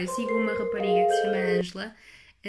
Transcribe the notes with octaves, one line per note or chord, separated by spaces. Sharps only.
B4 C5 C6
A#4 C7
G#4 D#5 F5
A4 C5 G6 F#7 G7
G#4 C5 G6 B6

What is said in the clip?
Eu sigo uma rapariga que se chama Angela